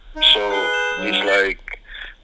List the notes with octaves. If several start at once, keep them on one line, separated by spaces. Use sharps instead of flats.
D#4
G#4 B4 F#6 G7
G6 E7
G2 F#3
A6 F#7